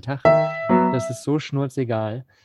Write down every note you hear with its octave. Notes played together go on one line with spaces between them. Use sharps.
D#3 E5
F#3 B3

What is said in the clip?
Tag. Das ist so schnurzegal.